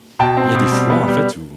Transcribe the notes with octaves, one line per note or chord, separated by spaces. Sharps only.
B2 G5 A5
C4
B2
G3
B3
G3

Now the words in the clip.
il y a des fois en fait où